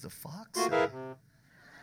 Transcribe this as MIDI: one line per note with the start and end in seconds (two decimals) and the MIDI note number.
0.56 0.67 57
0.56 0.67 58
0.56 0.67 65
0.56 0.67 66
0.56 0.67 84
0.71 0.85 64
0.71 0.85 68
0.71 0.85 70
0.71 0.85 71
0.71 0.85 76
0.71 0.85 77
0.90 1.12 48